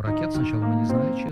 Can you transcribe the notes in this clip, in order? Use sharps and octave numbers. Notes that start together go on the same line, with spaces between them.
D#3 D#4
D#3
A#3
C4